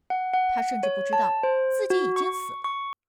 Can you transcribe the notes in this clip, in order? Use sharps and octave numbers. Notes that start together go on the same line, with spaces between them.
F#5
F#5
C#5
A5
C5
F#4
C#6
C#6